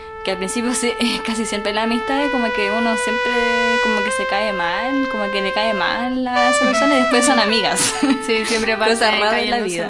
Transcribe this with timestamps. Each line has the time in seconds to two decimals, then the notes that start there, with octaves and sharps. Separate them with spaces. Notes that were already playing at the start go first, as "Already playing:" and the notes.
Already playing: A4
1.80 A4
2.18 B4
4.08 C5
6.36 D5
6.73 E5
7.11 D5
7.50 B4
7.88 A4
8.63 G4